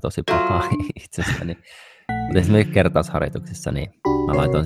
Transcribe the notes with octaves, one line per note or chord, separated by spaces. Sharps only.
F#3 F4 A4 E5 A#5
D4
A#1 A3 F#5 B6
D3 F3
C2 D4 F#4 G4 B5
G#1 C3 F#4 A#4 C#5 C7